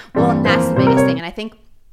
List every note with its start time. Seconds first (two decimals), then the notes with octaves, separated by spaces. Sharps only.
0.15 G2 E3 G3 C4
0.45 F2 E3 A#3 C5
0.76 C3 G3 C4 C5
0.87 A#4
0.97 C#5